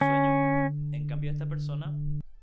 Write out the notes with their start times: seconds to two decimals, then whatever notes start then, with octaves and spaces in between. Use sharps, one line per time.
0.01 D3 C#4
1.85 D3